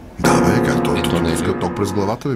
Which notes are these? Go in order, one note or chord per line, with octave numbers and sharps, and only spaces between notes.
E2 C#3 F3 A#3 B3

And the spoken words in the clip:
Да, бе, как то, Ето, то, не е пуска ли- ток през главата, бе,